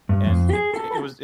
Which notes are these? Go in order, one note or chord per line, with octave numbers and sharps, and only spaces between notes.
G2
F2
G#4
A4